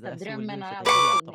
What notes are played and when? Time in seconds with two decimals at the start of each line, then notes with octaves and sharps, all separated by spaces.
0.86 B4 C#6 D6